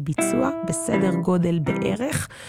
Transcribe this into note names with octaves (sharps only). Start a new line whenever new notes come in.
B2 G3 E4
C#3 E3 G3
C3 E3 G3